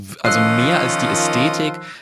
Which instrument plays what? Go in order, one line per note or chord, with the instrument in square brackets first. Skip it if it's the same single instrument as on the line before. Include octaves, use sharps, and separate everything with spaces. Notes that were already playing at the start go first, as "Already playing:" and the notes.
[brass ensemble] D#3 F3 [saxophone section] C#4 F4 D#5 [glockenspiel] E6 F#6 C7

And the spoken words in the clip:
also mehr als die Ästhetik,